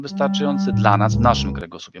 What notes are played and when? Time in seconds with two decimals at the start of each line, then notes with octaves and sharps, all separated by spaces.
0.11 G3
0.73 A2
1.10 C#2